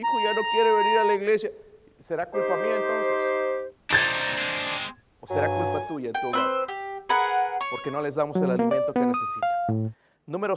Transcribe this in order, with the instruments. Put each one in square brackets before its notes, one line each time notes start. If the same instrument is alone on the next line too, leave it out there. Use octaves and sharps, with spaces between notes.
[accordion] A#5
[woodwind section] D#4 G4 C5
[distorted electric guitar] C3 D#4 [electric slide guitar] D4 C5 D5 [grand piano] G#6 A6 E7
[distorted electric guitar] G#3 C4
[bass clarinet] G2 [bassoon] F#3 [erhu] G#5
[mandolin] G5
C4 B4 C5
G4
G#4 A#4 B4 F#5
C#5
[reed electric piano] F#3
A#3
D5
B3
D#6
F5
A2